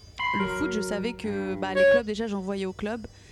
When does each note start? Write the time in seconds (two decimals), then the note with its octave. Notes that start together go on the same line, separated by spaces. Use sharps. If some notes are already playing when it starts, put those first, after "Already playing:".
0.19 B5 C6
0.39 F#3 A#4
1.24 G2
1.76 C#5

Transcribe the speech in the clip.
le foot, je savais que bah, les clubs, déjà, j'envoyais au club.